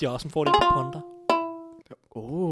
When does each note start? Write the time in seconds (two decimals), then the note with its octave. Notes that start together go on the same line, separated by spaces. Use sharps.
0.46 F4
0.54 G#4
0.61 F4
1.30 E4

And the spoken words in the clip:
De har også en fordel på punter. Åh,